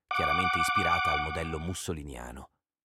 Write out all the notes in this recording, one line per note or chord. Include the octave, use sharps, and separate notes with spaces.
F#5 D6